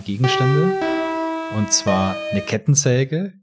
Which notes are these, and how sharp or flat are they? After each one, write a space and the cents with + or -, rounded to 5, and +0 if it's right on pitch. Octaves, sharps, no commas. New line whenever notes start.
G4 -30
E4 -30
D#5 -35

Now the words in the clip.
Gegenstände. Und zwar eine Kettensäge.